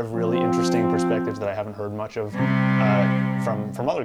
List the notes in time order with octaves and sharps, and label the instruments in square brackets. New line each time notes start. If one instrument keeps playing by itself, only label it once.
[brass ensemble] F3 C4
[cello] C3 G3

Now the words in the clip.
of really interesting perspectives that I haven't heard much of uh, from from other